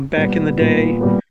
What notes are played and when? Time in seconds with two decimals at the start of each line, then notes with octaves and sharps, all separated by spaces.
0.16 A#2 G3 B3
0.59 A#2 G3 B3
1.01 A#2 G3 B3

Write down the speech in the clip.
back in the day,